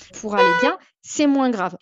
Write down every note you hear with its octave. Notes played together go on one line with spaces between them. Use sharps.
B4